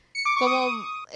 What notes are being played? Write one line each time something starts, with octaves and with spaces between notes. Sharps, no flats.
C#7
D6
C#6
D#6
D#6